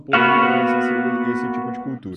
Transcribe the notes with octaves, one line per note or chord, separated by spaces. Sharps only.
A#3 B3 F#4 F5